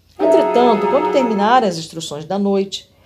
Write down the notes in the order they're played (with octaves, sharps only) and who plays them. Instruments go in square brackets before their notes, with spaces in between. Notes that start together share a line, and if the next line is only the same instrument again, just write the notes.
[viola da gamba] F#3 F4 [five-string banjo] D#4 E5 [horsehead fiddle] G#4 A4 [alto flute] A#5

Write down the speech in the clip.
Entretanto, quando terminarem as instruções da noite,